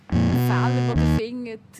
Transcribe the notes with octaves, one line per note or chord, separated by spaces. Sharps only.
F2 A#2
B2
D#2